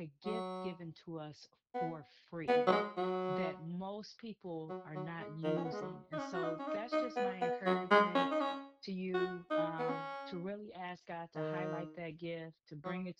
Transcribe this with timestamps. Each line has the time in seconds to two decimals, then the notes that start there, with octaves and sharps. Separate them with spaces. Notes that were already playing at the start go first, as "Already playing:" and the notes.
0.26 F#3
1.74 B3
2.48 B3
2.67 F#3
2.72 G#3
2.97 F#3
4.69 F#3
4.95 F#3
5.19 G#3
5.44 D#3
5.57 C#4
5.64 B3
5.72 G#3
5.81 F#3
6.13 D#4
6.18 C#4
6.34 F#4
6.43 D#4
6.59 C#4
6.67 D#4
6.92 D#4
7.16 B3
7.41 B3
7.66 F#3
7.91 G#3
8.15 C#4
8.31 D#4
8.40 C#4
9.14 F#4
9.51 D#4
9.79 B3
9.89 C#4
11.35 D#3
12.85 F#3